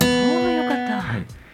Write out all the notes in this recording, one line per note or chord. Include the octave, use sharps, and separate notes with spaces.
B3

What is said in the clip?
はあよかった、はい、